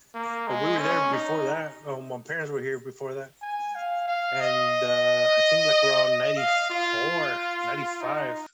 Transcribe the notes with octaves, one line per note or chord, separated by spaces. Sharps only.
A#3
G#3
C#4
D#4
G#5
F5
F5
D#5
D#5
F5
F4
D#4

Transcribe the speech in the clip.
but we were there before that. Oh, my parents were here before that, and uh, I think like around '94, '95.